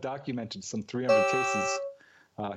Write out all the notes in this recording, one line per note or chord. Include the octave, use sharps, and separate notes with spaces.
G4 C#5 E6